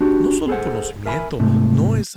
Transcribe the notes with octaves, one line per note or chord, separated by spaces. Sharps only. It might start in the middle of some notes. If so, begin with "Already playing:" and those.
D4 F#4 G4
G#4 A4 B4 C5 F#5
A#4 E5 G#5 A5 B5
G#2 C3 A3